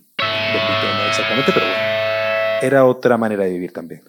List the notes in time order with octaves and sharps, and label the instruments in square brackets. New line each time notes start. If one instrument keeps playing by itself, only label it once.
[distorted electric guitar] C#5 E5